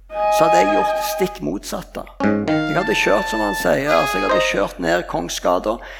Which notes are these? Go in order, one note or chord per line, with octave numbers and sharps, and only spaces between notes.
D#5 G#5
G#2 C#4
D#3 F5
A5
G#4
C5 D#5 A#5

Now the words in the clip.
så hadde jeg gjort stikk motsatte. Jeg hadde kjørt som han sier, altså jeg hadde kjørt ned Kongsgata,